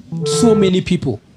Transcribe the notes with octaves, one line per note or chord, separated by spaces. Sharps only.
E3
D3 A4
E3
F2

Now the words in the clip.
so many people